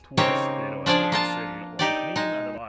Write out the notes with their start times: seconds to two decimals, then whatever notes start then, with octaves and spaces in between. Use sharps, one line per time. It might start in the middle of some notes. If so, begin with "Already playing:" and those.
0.17 C#3 A#3 C4 D#4 G4 C#5
0.86 F3 D4 G#4 D5
1.12 A#3 F4 A5
1.79 D#4 G4 D5
2.16 G#3 D#4